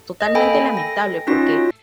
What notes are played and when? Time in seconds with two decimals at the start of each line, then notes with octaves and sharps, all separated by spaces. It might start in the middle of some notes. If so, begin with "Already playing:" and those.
0.21 D#5
0.35 A#3 A4 G5 G#5 B5
0.77 A#6
1.27 C#4 D#4 F4 F#4 A#6
1.47 F4